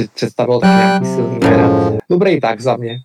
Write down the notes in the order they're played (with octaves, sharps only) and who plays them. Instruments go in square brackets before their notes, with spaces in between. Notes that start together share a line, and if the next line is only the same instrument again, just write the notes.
[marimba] F#3 [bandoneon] G3 G5 F#6
[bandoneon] C3
[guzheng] F#2 A2 G#3 [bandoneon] F3 [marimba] C#4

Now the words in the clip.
představil taky nějaký silný jména. Dobrý tak za mě.